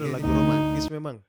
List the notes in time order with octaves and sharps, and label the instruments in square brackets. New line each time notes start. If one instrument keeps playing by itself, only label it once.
[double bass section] D2 [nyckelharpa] D#4